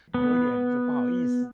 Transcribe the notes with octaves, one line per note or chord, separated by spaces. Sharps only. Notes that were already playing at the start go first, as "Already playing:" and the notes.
B3